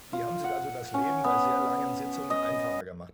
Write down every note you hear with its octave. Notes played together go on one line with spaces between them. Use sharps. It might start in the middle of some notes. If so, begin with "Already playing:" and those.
F4
F#5
C#4
B3
D#5